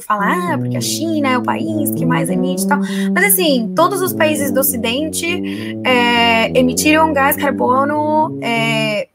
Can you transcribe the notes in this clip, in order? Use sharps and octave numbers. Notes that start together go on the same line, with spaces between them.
F#3
B2
A2
A2
E3
F#3
G3
G3
F#3
F#3
C#3
A2
G2
F#2
F#2
G2
A2
G2
F#2
E2
F#2
G2
A2
A2
C#3
D3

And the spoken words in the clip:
fala, ah, porque a China é o país que mais emite e tal. Mas assim, todos os países do Ocidente é, emitiram gás carbono é,